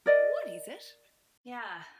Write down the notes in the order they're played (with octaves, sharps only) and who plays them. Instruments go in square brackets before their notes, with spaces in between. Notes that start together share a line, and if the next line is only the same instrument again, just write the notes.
[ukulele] A#4 D5 D#5